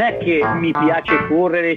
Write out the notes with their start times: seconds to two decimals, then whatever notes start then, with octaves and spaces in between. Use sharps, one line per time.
0.10 A#1
0.41 A2 F3 A#3
0.75 D3
1.08 A3 D4 A4